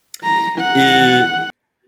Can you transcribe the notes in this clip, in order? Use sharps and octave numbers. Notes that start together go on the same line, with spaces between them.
A#5
F#5